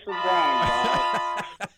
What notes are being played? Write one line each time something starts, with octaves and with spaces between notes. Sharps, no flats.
F4 D#5 A5 B5